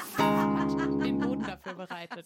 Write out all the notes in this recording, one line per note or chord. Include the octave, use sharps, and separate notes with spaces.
C#2 D#3 G#3 A#5